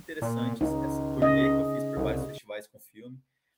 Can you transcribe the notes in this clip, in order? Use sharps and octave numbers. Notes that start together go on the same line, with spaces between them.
A#2
C#2 D#4
C#3 D#5
C2